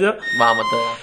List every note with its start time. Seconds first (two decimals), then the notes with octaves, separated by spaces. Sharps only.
0.24 A#6
0.63 C6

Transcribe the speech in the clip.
feto. Vamos todo.